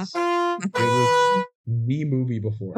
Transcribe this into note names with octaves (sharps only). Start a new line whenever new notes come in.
F4
B4